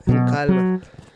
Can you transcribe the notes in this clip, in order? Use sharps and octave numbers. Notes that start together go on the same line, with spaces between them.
B2 F#3
F#3